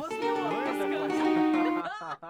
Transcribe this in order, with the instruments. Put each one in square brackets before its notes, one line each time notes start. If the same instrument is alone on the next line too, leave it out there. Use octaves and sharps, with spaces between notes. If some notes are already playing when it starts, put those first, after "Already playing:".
[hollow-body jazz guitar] A4
[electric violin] D4 [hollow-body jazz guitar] A#4
[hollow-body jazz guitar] A4
G#4
G4
[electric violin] D#4 [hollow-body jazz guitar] F#4
[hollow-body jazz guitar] G4
F#4
F4